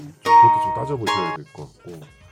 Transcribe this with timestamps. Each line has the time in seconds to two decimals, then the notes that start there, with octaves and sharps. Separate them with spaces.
0.25 D#4 A#4 D#5 A#5 C#6
1.07 D#4 G#4 C#5 G#5 C6